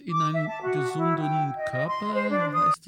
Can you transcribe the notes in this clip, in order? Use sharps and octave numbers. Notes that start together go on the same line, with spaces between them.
D6
E5
A5
F#4
E4
G5
D#5
D#5
C6
C5
D4
D#6